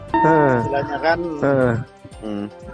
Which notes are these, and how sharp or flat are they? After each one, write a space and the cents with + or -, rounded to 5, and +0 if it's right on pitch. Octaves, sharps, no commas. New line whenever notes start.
E4 +0 A#5 -30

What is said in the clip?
Istilahnya kan. Hmm.